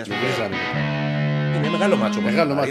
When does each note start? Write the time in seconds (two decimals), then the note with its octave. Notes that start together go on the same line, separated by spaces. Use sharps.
0.11 F#4 G#4
0.52 B3 D#4
0.73 D2
1.64 G#3 C6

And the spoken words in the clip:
Ας Με πούμε. βρίζανε μετά. Είναι μεγάλο ματς όμως. Μεγάλο ματς.